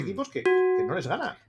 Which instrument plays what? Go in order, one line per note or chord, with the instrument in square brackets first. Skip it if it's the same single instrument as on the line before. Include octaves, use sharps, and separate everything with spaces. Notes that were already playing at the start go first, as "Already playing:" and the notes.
[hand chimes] F#4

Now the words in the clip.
equipos que, que no les gana.